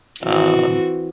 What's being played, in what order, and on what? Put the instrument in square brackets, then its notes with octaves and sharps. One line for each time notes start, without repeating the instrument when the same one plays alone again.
[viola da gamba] E3 C4 F#4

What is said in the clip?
um,